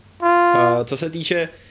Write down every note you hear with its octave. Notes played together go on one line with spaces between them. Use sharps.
F4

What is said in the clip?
Uh, co se týče